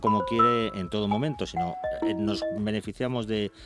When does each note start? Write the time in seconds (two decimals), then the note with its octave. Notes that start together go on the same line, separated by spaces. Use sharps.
0.07 B5
0.20 C5
0.39 E6
1.11 G#5
1.57 F#5
1.84 D#5
2.02 E4
2.42 D#5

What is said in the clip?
como quiere en todo momento, sino eh, nos beneficiamos de,